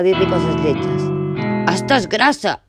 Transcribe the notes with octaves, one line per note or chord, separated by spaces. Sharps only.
E2 B2 F#3 A3 E4
G2 D3 F#3
C#2 B2 G#3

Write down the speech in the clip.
dir-li coses lletges. Estàs grassa,